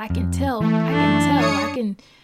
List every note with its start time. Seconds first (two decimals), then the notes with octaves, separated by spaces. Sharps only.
0.10 F2
0.61 E3 A3
0.92 F#2 D4
1.37 C#5 D#6 C#7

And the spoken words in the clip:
I can tell. I can tell. I can,